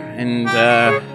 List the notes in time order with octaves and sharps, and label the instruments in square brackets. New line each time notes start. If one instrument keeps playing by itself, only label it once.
[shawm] G4
C#6
[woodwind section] G#4 C#5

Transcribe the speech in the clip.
And uh,